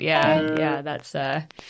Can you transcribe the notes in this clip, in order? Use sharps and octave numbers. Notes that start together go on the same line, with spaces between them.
E4
D#4
D#3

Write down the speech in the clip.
Yeah, yeah, that's uh